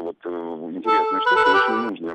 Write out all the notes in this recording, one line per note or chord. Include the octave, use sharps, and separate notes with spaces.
A4
B4
A4
B4
G4